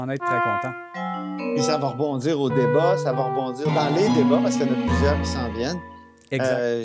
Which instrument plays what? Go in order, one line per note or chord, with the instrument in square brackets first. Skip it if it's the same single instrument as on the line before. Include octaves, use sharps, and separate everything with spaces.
[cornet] F4
[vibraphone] F#3 C5 E5 G5 G#5 E6
D4
B3 C4 A#4 C#5 D5
B4 G5 E6
[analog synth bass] D3 [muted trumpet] B4
[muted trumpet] G4
[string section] B2 D4 F5 [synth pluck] D3 D#3
[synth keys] B2 B3 [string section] A#3 C#4 [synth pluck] G#5 B5
[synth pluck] E2 F3 [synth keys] B5 A6